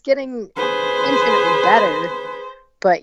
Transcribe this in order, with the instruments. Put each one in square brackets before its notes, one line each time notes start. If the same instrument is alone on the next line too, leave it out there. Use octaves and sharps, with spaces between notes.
[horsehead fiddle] G#4 B4 [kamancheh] C5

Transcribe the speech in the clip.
getting infinitely better. But